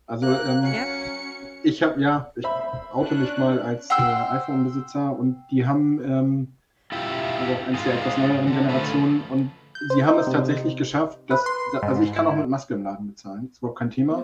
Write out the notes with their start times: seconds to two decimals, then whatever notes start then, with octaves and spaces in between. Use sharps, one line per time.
0.22 A#3 F#6
0.62 F#3 C#4 C#7
2.44 C5 E5 B5
3.01 C#4 D4 F#6
3.90 F#5 G5 C6 E6
6.92 E4 F4 G4 E5
7.74 G#2 G#3 F4 G#4
8.47 D3
8.69 C#3 F3 A3 F4 A4 B4
9.75 G6
9.90 C5
10.09 D#4
10.27 C3
11.31 B4
11.46 C6
11.83 G#2
12.16 E4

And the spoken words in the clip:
Also ähm, ja? Ich habe ja, ich oute mich mal als äh, iPhone-Besitzer und die haben ähm, also auch eins der etwas neueren Generationen und sie haben es tatsächlich geschafft, dass, also ich kann auch mit Maske im Laden bezahlen, das ist überhaupt kein Thema.